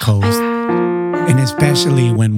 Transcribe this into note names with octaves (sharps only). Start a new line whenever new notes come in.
A#3
F3
D4
F3